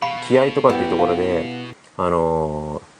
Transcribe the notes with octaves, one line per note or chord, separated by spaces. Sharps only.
B2 F5 B5 C#6
B3 E4 G4
F5